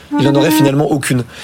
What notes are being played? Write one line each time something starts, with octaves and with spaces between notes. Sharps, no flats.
D4
D#4
D#4
D#4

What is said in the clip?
il en aurait finalement aucune.